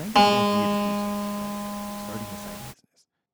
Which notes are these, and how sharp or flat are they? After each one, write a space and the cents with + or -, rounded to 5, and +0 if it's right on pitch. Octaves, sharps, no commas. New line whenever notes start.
G#3 -25